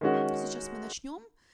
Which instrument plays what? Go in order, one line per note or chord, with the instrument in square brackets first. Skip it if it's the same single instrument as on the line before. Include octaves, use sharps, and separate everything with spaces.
[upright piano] D#3 G#3 C#4 F#4